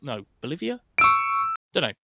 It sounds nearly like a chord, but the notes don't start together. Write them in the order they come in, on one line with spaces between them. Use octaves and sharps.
D7 E6 C#6